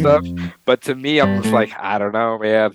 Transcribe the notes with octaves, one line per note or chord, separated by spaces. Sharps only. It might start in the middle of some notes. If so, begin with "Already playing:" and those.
Already playing: F2 F3
G2 G3
A2 A3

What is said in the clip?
stuff, but to me, I'm just like, I don't know, man.